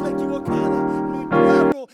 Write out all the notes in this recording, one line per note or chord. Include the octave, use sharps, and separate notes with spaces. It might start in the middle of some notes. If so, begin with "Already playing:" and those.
Already playing: D#3 G3 A#3 C#4 F4
D#3 G3 A#3 C#4 F4
D#3 G3 A#3 C#4 F4